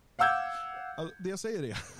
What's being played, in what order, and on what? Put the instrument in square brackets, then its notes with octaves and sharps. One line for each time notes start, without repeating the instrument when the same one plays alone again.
[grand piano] F5 F#5 D6 E6 G6 G#6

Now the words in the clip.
Alltså, det jag säger är,